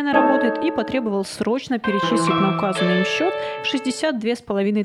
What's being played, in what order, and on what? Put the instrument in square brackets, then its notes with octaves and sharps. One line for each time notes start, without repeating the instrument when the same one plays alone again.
[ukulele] D#4 A4 C#5 A5
[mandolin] C5
[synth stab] E3
[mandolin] E5 D6
A4 C#5 D5